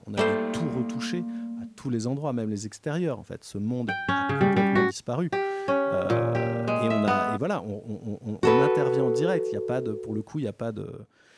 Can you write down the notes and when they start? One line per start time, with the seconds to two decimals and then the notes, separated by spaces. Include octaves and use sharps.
0.17 G3 A3 A#3 C5 D5 G5
3.89 G5
4.09 C#4
4.29 C#3
4.41 G3
4.57 G3
4.75 F#4
5.32 G4
5.68 C#4
6.10 A#2
6.35 G4
6.68 G#3
6.90 E5
7.08 B3
8.43 F#4 A4 B4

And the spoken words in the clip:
On a dû tout retoucher à tous les endroits, même les extérieurs. En fait, ce monde a complètement disparu. Euh, et on a, et voilà, on, intervient en direct. Il n'y a pas de, pour le coup, il n'y a pas de,